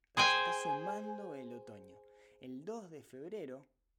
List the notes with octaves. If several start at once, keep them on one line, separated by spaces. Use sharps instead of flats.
G#4 C5 G5 G#5